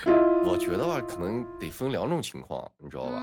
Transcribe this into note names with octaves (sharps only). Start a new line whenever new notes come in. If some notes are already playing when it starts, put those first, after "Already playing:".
E4 F4 D#5 E5